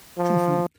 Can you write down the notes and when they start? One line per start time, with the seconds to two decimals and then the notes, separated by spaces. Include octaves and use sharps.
0.18 F3